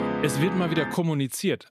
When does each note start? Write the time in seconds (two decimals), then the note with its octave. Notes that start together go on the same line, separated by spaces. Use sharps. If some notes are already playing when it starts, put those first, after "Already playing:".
Already playing: E2 C#3 F3 G#3 B3
0.77 G6 A6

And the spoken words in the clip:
es wird mal wieder kommuniziert.